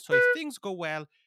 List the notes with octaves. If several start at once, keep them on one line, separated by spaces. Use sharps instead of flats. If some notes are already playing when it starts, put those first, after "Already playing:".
B4